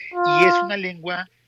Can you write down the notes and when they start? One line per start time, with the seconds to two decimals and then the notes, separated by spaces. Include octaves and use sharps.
0.14 F4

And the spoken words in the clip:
y es una lengua,